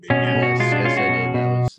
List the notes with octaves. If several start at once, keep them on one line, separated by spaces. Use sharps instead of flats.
B2 C#4
C#4
B2
F#4
G#3 F4
D4
C#4 F4
F#4
B2
B2